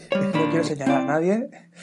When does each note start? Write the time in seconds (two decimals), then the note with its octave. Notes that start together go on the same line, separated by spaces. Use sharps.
0.12 G3 C#5
0.33 D#2 A#2 D#3 D4 B5
0.86 C4 E4 D5